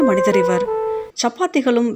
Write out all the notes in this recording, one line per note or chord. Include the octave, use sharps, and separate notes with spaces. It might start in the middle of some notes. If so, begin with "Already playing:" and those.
Already playing: C5
B4
A4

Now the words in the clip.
மனிதர் இவர்? சப்பாத்திகளும்